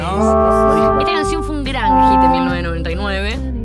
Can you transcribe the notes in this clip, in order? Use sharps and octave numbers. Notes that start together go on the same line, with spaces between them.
A3 G4
C4 A5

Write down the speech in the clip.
No, no, no dije cuál. Esta canción fue un gran hit en 1999.